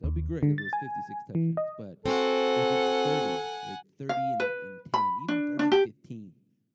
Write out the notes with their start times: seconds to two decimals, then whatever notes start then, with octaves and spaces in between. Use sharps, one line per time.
0.04 D#2
0.43 D3
0.58 A6
0.73 G#5
1.35 E3
1.57 D#5
2.06 C4 F#4 A4 F#5 G#5
4.09 F5
4.40 B4
4.94 B5
5.28 D4
5.59 D4
5.72 G4